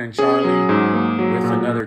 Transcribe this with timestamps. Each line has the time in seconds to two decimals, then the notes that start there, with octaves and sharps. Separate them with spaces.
0.18 C#4 G#4
0.44 F#3
0.69 G#2
0.94 A#3
1.19 F#3
1.44 A#2